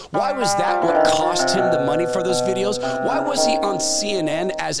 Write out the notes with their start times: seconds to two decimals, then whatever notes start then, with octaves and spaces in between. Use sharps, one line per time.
0.14 G3
0.41 G3
0.68 F3
0.82 E3
0.88 D3
0.95 D#3
1.21 F3
1.39 C3
1.57 B2
2.29 B2
2.83 C3
3.10 C#3
3.37 D#3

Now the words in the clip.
Why was that what cost him the money for those videos? Why was he on CNN as